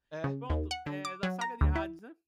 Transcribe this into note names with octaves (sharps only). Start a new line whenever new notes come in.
C#3
D#2
F#5
D3
D6
F#3
A#5
D2
E4